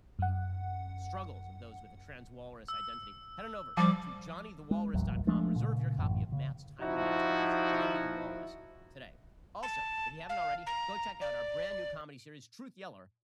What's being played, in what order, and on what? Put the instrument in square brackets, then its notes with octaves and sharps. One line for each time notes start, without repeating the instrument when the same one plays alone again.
[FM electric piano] F#2 F#5
[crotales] E6
[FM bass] F3 [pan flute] G3 [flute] D6
[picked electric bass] G#3
D1 A1 D#2 F#3
F3 G#3 A3 D4
A#2 C#3
A1 F#2
C#3
[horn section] F3 D#4 E4 F#4
[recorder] A5
F5
A#5
D5